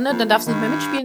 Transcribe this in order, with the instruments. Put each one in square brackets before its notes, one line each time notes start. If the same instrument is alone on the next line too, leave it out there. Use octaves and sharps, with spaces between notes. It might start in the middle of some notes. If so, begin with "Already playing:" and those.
[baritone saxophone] F2 [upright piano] F3 A#3
[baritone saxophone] G2
[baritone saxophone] G2 [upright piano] D#3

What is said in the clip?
ne, dann darfst du nicht mehr mitspielen.